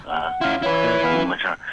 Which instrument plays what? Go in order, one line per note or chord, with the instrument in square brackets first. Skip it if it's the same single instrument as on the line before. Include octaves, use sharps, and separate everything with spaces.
[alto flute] F#5
[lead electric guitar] C#4 E4 [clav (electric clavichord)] F4 F5
[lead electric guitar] E4 B4 [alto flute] C#5
[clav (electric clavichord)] A#2
B3 F5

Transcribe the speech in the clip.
啊，嗯，没事儿。